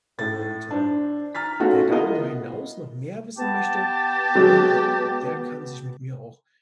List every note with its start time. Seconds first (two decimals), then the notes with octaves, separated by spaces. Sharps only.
0.19 A2 A6
0.71 D4 C5
1.35 A#5 F6 A6 B6
1.60 A3 B3 C#4 D#4 F4 F#4
1.91 B3 E4 F4 A#4 D#5 F5
3.38 B3 G4 A5
4.35 F#3 G#3